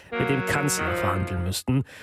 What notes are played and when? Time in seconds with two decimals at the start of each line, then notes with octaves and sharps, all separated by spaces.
0.12 F#3 A#3
0.78 D#3
0.88 F3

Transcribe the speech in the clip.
mit dem Kanzler Kanzler verhandeln müssten.